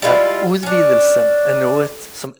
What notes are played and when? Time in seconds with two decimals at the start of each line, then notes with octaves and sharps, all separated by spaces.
0.02 G3 G#3 E4 F4
0.63 C#4 D4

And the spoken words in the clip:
er udvidelsen af noget, som